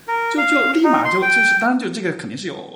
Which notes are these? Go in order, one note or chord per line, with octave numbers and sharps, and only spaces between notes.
A#4
F5
D#4
C6
G5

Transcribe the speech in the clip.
就就立马就就是，当然就这个肯定是有